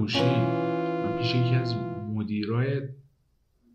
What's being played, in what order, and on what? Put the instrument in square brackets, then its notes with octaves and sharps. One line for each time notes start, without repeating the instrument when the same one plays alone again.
[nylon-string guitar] E3 C#4 [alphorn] F4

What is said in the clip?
گوشی. من پیش یکی از مدیرای